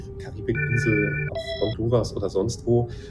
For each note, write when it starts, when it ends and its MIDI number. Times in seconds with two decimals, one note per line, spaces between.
0.55 1.28 50
1.35 1.73 76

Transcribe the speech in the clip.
Karibikinsel auf Honduras oder sonst wo